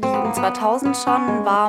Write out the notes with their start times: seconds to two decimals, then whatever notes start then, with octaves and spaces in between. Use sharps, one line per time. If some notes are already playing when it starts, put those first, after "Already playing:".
0.03 C4
0.14 B3
0.25 A#3
0.37 B3
0.85 B3
1.07 C#4
1.28 G#3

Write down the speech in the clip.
die Jugend 2000 schon, war